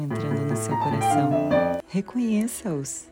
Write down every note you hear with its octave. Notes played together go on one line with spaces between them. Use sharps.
A2
A2
A2
A2 A#5
A5
A2
G5
D3 F5
F2 E5
F2 D5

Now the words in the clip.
entrando no seu coração? Reconheça-os,